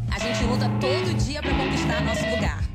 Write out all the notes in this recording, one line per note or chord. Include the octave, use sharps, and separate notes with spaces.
A#2 G#3 E5
F#4
D#3 G#3 C#4 E4 F#4
F#4
E4
D#5
E5
D#5
E5